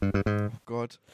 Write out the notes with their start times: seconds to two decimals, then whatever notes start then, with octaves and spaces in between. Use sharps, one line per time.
0.02 G2
0.14 G2
0.26 G#2